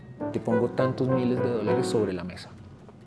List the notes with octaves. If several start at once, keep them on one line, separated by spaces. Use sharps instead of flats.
A2 D4
F#3 C4 F#4 B4
A2 C5
F#3 C4 F#4 C5
A2 B4
F#3 C4 F#4 B4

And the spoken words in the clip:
Te pongo tantos miles de dólares sobre la mesa.